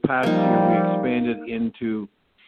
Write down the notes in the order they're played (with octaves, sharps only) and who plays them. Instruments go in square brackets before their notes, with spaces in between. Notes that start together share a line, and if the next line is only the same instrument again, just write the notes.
[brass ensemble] F3 G3 [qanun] A#3 D#4